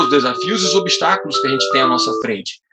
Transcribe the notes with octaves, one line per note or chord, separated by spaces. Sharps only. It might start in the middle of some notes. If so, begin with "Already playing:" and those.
Already playing: F#4 D#6
A4 D5
F#4
A4 D5
G4
B4 D5
G4 E6
F6
B4 D5 F6
D#6
E4 D6
A4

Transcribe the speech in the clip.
os desafios e os obstáculos que a gente tem à nossa frente.